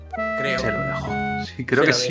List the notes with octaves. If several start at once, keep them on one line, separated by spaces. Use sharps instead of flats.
F#5
A3 E5
F#3
E5
C#3
E5
G#3 F#5